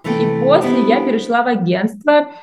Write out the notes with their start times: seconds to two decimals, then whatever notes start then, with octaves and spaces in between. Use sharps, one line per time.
0.04 C3 E3 A3 A4 C5 G5
0.61 B3 D4 E4 G4 C5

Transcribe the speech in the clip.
И после я перешла в агентство,